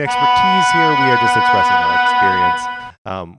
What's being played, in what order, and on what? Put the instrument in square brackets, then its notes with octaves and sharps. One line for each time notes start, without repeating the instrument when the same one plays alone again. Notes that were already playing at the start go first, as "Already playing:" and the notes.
[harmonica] F#5 B5